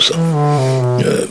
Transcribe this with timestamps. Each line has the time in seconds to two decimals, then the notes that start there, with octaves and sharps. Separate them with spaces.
0.11 E3
0.34 D3
0.58 C3
0.81 B2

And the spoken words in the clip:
ça. Euh,